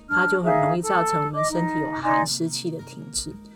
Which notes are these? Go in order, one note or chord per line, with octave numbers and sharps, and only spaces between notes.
D4 F6
D#4 G#4 E5 F5
A4
D#5 D6
D#4
D#4 D5 G#5 C6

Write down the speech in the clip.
它就很容易造成我们身体有寒湿气的停滞。